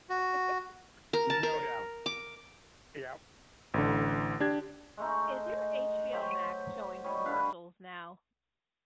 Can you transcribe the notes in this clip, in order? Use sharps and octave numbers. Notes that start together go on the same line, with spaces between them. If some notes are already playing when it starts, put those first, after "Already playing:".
F#4
A#4
A5
A#4
D6
A1 D3
D4 G4 G#6
G#3 A3 D#4
F#3 G4 C5
G3 C#5 D#5
D4 B4 F5